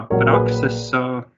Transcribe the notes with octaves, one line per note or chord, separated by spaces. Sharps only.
A#1 A#2 F#3 A#4 C#5
G#4 B4